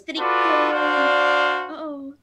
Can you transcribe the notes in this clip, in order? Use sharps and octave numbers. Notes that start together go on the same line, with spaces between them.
F4 F#4 A4 B4 D5
D4 F#4 C5 D5 F5